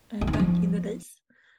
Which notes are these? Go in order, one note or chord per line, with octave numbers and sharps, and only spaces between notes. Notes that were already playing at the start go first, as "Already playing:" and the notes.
A3
D#4
D4
F3